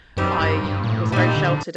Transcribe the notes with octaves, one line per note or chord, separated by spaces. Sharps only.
F#2 G3 C4 D#4
G2
G2
A#2
A2
A#2 G3 C4 D#4
D3